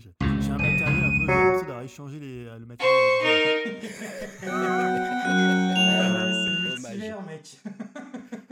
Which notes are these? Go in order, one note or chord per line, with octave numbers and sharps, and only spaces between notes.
C#2 A2 C3
F#1 A2 D#7
F1 C#2 G2
F#3 C#7
C5 C#6
D#4 A#4
F#3 B3 F#5 G5
F#2 F#3 F#6
A2 F7